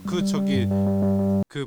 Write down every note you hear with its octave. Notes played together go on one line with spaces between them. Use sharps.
G3
G3
G3
G2
G3
G3
G3
G3